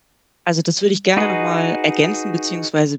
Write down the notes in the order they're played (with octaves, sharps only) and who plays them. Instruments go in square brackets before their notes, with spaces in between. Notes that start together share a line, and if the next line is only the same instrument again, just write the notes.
[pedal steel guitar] D#4 F#4 G#4 B4 D#5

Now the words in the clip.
Also das würde ich gerne nochmal ergänzen bzw.